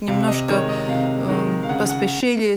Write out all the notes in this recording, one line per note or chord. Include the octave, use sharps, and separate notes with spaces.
C3 F5
D#5
D#3 G#3 C#5
D#5
C3 F5
D#3 G#3
F5
C#3 F#5
F#5